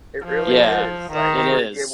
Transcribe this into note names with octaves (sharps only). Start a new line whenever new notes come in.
F3
D#3